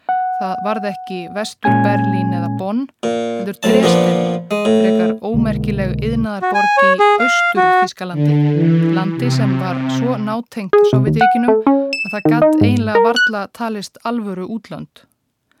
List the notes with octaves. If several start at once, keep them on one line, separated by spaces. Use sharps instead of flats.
F#5
A#2 G#3 C#4 G#5 G#6
A#2
B1 A2 A5
A#2 F3 B3 D4
G#3
A2
B1 D3 G#3 A#3
F#4
G#5
C#5
G#4
F5
F#4
D3
E3
C3
G#4
C3
D#2
F#5
A3
C#4
E7
D#3
D#4
G#2
A#4
F#6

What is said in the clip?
Það varð ekki vestur Berlín eða Bonn, heldur Dresden frekar ómerkileg yðnaðarborg í austur Þískalandi, landi sem var svo nátengt Sovjetiríkinum að það gatt einlega varla talist alvöru útlönd.